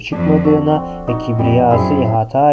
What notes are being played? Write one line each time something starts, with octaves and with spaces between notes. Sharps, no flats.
F2 D4
F#4 A4
C4
D#4 F#4
F2 G3
F#2 C4 E4 G#4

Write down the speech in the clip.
çıkmadığına ve kibriyası ihata